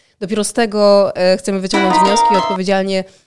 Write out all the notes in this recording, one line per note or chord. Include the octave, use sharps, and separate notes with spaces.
E4 F#4 F#5
D#4 F4 B5
A#4 F5
E5 C6